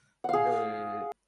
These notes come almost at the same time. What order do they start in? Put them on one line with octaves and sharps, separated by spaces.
F#5 F5 G#4